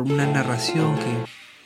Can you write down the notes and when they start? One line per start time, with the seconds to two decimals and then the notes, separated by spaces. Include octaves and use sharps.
0.10 A4
0.20 B1 A2 F3 G#4
0.68 F4
0.78 B1 A2 F3 F#4
0.97 G#4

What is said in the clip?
una narración que,